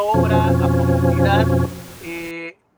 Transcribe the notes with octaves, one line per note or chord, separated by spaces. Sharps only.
F2 B2 F3 C#4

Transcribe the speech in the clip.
obra a profundidad, eh,